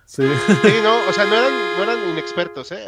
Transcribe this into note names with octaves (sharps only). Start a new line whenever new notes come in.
F4 G#4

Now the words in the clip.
Sí. sí. no, o sea, no eran, no eran inexpertos, ¿eh?